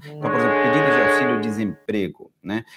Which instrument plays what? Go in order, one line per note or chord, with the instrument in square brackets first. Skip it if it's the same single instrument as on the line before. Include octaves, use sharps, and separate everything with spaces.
[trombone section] D3 G#3 [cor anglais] C#5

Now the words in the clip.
Uhum. Então, por exemplo, pedidos de auxílio-desemprego, né?